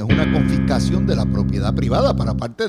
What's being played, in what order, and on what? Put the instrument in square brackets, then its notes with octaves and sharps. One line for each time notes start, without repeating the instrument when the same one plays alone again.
[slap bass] C2 F2 G#2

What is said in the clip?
es una confiscación de la propiedad privada. Para aparte